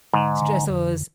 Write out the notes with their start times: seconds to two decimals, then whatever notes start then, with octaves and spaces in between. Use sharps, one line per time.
0.13 G#2 D3
0.41 D3
0.69 F2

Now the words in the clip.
stressors